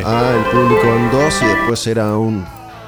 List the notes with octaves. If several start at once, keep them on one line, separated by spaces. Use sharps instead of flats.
A#2 A#4
A#4
G3 C5
C5
A#2 C5
A4
G3
C4
A2
G3
G3 E4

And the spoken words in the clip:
al público en dos y después era un